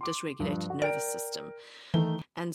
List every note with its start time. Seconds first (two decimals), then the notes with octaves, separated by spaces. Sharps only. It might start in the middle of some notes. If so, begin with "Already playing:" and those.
0.01 C6 D6
0.40 G2 F3
0.70 F#4
0.82 A#4 D5 G5 D7
1.94 D#3 E3 A3 G7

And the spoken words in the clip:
dysregulated nervous system. And